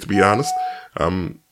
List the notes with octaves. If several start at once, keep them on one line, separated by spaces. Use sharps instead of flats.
F#5
F#5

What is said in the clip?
to be honest. Um,